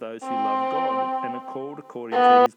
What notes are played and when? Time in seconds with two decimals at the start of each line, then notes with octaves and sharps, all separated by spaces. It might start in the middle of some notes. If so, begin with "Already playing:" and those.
0.24 C4
2.13 B3